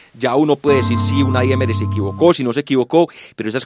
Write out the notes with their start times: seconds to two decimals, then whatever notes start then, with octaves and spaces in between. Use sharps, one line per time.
0.68 G2 C3 A#3 A4 C6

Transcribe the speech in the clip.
Ya uno puede decir si una Emery se equivocó, si no se equivocó, pero esas